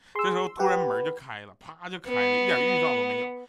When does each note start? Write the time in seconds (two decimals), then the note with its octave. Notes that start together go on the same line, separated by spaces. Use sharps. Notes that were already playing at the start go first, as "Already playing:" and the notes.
0.16 G#4 C6 E6
0.59 G4 B4 F#5
2.08 B3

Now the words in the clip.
这时候突然门就开了，啪就开了，一点预兆都没有。